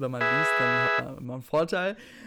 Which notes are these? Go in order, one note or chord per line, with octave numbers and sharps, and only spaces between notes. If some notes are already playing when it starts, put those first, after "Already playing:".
G#4 B4 E5